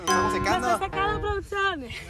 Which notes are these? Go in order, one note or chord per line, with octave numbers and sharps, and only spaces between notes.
G2 F#4 C6 G#6
D#3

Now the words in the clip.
Nos estamos secando. está sacando producción.